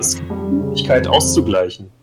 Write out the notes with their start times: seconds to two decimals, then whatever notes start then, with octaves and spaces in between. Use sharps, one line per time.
0.01 F2
0.30 G3
0.60 C#3
0.88 F2
1.17 F2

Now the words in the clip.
Es gibt die Möglichkeit auszugleichen.